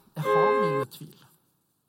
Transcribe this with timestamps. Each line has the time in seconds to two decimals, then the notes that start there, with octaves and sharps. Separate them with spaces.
0.23 G#4 C5